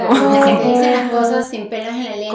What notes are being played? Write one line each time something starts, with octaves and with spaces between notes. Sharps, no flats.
C#4
B3
A#3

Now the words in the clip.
Claro, la que te dicen las cosas sin pelos en la lengua.